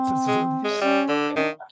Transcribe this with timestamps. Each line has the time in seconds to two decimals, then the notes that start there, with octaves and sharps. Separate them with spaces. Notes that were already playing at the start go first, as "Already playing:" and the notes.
Already playing: C4
0.28 G#3
0.64 G#3
0.81 G3 C#4
1.08 D3 D4
1.36 D#3 C#4
1.43 D4